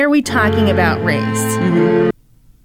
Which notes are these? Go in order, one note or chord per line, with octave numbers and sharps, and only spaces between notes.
F#2 C#3 F#3 A3
A2 A3 C4
C#3 F3 A3